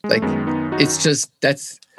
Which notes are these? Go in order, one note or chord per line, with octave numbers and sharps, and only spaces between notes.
G#3
A3
F#2 D#3 G#3 B3
B3 D#4
D#4 F#4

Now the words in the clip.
Like it's just that's